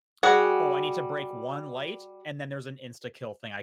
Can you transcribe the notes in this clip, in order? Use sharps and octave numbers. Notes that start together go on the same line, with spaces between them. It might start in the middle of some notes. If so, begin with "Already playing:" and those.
G3 F#4 G#4 F#5